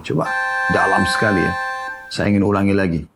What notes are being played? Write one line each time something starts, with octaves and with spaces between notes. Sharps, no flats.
C5 G5 A5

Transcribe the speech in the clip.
Coba dalam sekali ya. Saya ingin ulangi lagi.